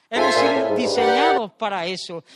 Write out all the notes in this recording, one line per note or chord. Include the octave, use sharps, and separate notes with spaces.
G#2 F4 A4 C5 E5 G#5
A#2
A2
G#2
G2
G2 G4 A#4 D5 F#5